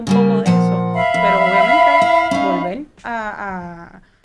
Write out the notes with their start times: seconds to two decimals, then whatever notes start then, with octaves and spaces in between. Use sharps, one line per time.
0.07 C#3 G3 A#3
0.46 A#2 F3 F#5
0.95 E5 F5 B5
1.14 F2
2.02 E4
2.31 C#4 D#4